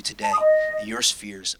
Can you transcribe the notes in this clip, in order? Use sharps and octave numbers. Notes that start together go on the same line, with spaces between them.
A5
D#6
D#5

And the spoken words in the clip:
today in your spheres